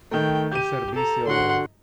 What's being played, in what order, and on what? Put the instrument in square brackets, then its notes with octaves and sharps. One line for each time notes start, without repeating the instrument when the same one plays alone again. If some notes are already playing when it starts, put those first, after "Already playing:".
[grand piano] D#3 A3 [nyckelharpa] G5
[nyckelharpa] G4 [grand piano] G6 D#7
[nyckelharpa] A4 A#5
[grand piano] D3 F#4 [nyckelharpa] F#5 C6